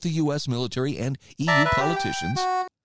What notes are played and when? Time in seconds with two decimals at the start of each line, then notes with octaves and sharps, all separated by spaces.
1.48 D5 E5 A5 A#5
1.65 B4 E5
1.80 G4
1.96 G5
2.36 F#4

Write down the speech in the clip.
the U.S. military and EU politicians